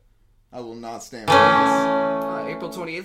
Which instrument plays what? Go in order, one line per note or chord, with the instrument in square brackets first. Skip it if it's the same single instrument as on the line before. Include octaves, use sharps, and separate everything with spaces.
[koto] E3 A3 C#4